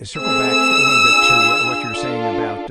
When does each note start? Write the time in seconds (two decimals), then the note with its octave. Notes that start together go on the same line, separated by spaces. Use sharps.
0.18 A3 C4 G#4 E6
1.05 D4 F4 G#4
1.91 D4 F4 A4